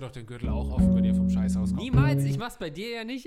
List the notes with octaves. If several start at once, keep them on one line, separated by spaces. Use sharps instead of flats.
C#2
D#2 F#3
C#3 C#4